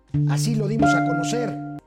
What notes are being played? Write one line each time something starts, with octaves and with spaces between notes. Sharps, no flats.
D3
D4 F5